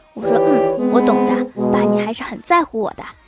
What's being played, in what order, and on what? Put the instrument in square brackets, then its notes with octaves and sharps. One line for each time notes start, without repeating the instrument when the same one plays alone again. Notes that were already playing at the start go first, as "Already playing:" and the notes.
[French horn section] D#3 E3 G4 B4 C#5 D5
G#3 B3 C4
B2 G#3